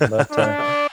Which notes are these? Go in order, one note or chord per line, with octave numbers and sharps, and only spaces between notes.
D4